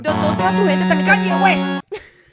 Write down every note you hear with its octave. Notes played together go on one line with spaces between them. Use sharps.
F#2 A2
F#3 A#5
C#4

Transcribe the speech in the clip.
De todo- toda tu gente también. Kanye West.